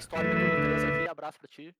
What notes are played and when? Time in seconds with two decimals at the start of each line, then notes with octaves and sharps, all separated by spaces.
0.15 F#2 E3 A3 B4 E5
0.36 B4 E5
0.57 D2 D3 A3